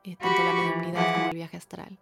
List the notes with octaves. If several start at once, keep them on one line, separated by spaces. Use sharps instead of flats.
F#4 G4 B5 C#6 D6
E3
E3 F3 E4 G#4 F#5 D6